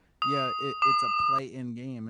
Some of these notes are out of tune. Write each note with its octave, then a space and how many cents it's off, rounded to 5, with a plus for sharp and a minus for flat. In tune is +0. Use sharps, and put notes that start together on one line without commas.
D#6 +10
D#6 -45